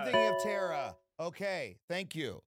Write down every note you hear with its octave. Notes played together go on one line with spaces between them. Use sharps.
F#4 C#5 E5 B5 A6 F#7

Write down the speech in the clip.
am thinking of Terra. Okay, thank you.